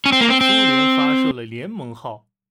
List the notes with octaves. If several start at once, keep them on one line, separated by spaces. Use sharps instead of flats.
C#4
C4
A#3
C4
C4